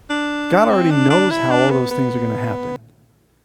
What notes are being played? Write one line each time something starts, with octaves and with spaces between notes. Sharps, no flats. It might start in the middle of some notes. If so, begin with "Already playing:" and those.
D4
C4
D4
D4
E4
D4
B3
B3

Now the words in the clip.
God already knows how all those things are going to happen.